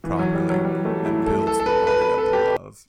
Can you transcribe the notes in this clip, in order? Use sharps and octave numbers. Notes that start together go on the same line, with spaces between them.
E3
F#3
G3
F#3
G3
A3
E4
A4
A4
A4
B4
B4
B4
A4
G4